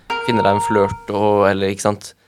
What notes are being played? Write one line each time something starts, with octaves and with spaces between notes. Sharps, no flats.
A#4